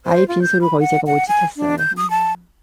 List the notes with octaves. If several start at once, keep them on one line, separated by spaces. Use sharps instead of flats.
C5
F4
G6
B5
F#5
F#5
G#5
D4
G6
D#6
A5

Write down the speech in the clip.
아이 빈소를 거의 제가 못 지켰어요. 음.